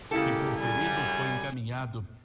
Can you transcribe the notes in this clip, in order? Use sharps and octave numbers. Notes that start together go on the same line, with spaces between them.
C#3 G#3 A#3 E4 G4 A4
F#2 G3 G#5